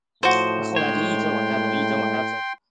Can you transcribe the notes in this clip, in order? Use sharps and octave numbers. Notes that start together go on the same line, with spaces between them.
A2 F3 F#4 C5
G#3 C#5 G5 C6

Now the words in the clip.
那后来就一直往下走，一直往下走，